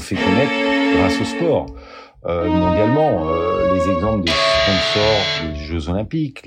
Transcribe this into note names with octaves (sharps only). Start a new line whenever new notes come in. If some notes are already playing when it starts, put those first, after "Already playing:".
A#3 C#4 A4
D#4
C#5
D3 E4 G#4 C#5